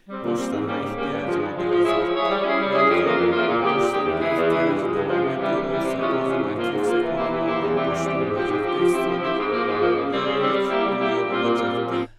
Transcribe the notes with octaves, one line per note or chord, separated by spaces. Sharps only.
G3 C4
A#2
G3 C4
G#2
G3 A#3 C#4 G4
G#2
G3 A#3 C#4 G4
G2
F3 G#3
G2
F3 G#3
F3
G#3 E4 G#4 C#5
F3
G#3 E4 G#4 C#5
G3
C#4 E4 G#4
G3
C#4 E4 G#4
F2
C#3 E3 A#3 F4
F2
C#3 E3 A#3 F4
A#2
G#3 C4 G4
A#2
G#3 C4 G4
E2
E3 G#3 E4 G#4
E2
E3 G#3 E4 G#4
G2
F3 G#3
G2
F3 G#3
C3
E3 G3
C3
E3 G3
C3
E3 G#3 C#4 F4
C3
E3 G#3 C#4 F4
G#2
F3 A#3 F4
G#2
F3 A#3 F4
E3
A#3 E4 G4 C5
E3
A#3 E4 G4 C5
E2
E3 G3 C4 G4
E2
E3 G3 C4 G4
G#2
F3 C4 G4
G#2
F3 C4 G4
F3
C4 E4 G4
F3
C4 E4 G4
G#2
F3 A#3
G#2
F3 A#3
C#3
G3 C4
C#3
G3 C4
G3
A#3 E4 G4
G3
A#3 E4 G4
A#2
G3 C4 F4
A#2
G3 C4 F4
A#2
F3 C4